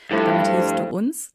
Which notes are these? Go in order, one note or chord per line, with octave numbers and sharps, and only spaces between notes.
G2 F3 A3 E4 A4 C5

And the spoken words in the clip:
Damit hilfst du uns,